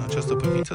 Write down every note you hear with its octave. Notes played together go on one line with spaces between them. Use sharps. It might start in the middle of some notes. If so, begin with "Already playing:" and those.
Already playing: C3
D2 A4
G4
F3 B4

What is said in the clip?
această privință,